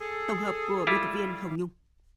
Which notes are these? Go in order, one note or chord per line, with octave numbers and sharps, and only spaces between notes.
G#4 A4
G3 E4 F4